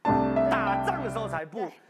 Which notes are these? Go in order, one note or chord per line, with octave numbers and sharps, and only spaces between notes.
C2 C3 A3 D4 A5
E5
G5